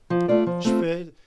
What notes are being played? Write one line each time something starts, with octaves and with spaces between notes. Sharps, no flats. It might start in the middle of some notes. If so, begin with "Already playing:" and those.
F3
A3 F4 D5
F3
A3 C4 F4